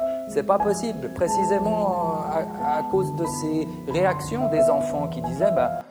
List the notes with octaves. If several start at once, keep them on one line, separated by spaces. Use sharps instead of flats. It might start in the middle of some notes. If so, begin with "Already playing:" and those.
Already playing: C4 E5
G#3
F3 G#5
C4
G#3 A5
F3
F3 A5
G#3
B3 A5
D3
B3 B5
F3
D3 B5
C6
D3
E5
B3 E5
E2
F3 G#5
E5
F5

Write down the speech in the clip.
C'est pas possible, précisément euh, à, cause de ces réactions des enfants qui disaient, ben,